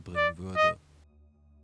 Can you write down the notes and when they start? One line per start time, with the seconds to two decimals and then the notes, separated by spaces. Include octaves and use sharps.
0.16 D5
0.56 D#5